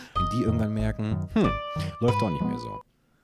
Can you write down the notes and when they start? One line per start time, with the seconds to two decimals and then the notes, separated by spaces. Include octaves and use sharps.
0.16 F#1 D#5
0.48 F2 D#3
0.79 G#1
1.11 F#2 D#3
1.44 G#1 D5
1.76 F#2 D#3
2.08 G#2 B4
2.40 F3 G#3 B3